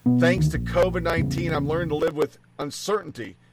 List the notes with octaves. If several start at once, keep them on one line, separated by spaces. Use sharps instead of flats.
B2 B3
D2 D#3
A#1
A#1 E2 C#3 G3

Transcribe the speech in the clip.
Thanks to COVID 19, I'm learning to live with uncertainty.